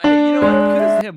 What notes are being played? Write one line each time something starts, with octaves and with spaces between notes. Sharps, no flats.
D4
G#3 D5
C#5
D5
E5